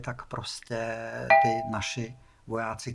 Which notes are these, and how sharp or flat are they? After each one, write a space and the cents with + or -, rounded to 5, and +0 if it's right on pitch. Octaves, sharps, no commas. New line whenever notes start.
E5 -10 G5 +30